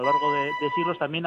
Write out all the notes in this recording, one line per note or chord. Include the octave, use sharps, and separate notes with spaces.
B5